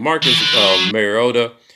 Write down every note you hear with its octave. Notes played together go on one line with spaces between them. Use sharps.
E3
D3
F#3